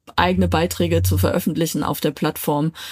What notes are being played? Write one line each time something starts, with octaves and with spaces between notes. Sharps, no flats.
E2
F2
G2
F#2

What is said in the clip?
eigene Beiträge zu veröffentlichen auf der Plattform